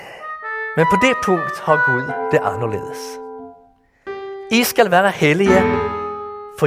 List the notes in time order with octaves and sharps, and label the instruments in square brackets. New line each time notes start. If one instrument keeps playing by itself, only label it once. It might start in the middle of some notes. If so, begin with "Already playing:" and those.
[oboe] D#5
A4
B5
D#5
D5
B4
[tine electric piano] C4 A4 F5 G5 B5
[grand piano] G4
E2 G#2 A4 E6 A6
G#4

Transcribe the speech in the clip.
Men på det punkt har Gud det anderledes. I skal være hellige, for